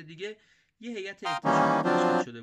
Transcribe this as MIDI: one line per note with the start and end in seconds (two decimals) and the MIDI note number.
1.25 1.37 77
1.25 1.37 79
1.25 1.37 82
1.25 1.37 84
1.25 1.37 87
1.25 1.37 89
1.45 1.81 51
1.45 1.81 52
1.45 1.81 55
1.45 1.81 58
1.45 1.81 61
1.45 1.81 63
1.85 2.21 53
1.85 2.21 54
1.85 2.21 60
1.85 2.21 62
1.85 2.21 65
1.85 2.21 72